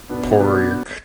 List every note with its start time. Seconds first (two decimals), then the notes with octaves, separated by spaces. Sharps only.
0.09 B2 B3 D4
0.40 B2 B3 D4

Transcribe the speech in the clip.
poor, you're